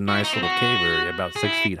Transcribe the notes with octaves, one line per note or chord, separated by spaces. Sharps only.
F#4
E4
D#4
C4
F#4
G#4
E4